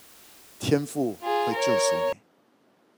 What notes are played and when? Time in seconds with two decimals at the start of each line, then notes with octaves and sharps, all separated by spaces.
1.22 F4 G#4
1.54 A#4 C#5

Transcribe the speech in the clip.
天父会救赎你，